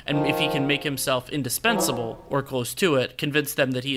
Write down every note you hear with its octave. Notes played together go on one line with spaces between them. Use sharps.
D#3 F3
F3
E3 F#3